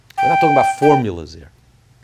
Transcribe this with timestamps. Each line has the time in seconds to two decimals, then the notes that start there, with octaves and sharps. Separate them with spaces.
0.18 G5
0.82 G5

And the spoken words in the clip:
We're not talking about formulas here.